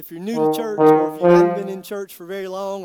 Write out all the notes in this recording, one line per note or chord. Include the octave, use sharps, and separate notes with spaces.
D#3
D#3
F3